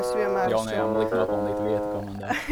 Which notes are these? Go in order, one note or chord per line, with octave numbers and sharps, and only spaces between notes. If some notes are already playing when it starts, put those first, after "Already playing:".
Already playing: B2
A2
A2
F#2
G#2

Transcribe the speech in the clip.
Es vienmēr. Jaunajām likt nopelnīt vietu komandā.